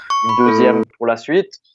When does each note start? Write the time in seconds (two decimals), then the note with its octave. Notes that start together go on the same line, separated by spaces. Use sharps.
0.10 C#6
0.29 B5
0.46 A3 E4 A4